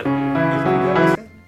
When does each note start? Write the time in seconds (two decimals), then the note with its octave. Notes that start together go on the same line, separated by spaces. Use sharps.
0.05 C#3 C#4
0.35 E3 E4
0.55 G#4
0.66 F#3 F#4
0.95 E3 E4